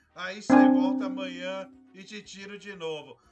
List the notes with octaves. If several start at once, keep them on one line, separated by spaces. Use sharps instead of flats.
C4 D4 G#5